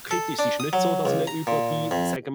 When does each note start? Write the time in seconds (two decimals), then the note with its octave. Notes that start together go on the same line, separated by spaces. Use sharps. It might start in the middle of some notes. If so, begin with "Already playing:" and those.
0.11 A4
0.39 D4
0.60 D#6
0.73 F#3
1.05 C#2
1.27 A#5
1.47 A#2
1.91 F2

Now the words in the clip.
kritisch. Es ist nicht so, dass man über die, sagen